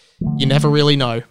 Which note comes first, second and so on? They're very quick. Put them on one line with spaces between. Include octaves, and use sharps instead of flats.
F3 A3 D3